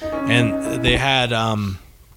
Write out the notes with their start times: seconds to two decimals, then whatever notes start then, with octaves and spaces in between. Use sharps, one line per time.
0.02 D#4
0.12 C#2 C#4
0.39 D#4
0.52 C#2
0.65 E4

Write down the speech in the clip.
and they had um,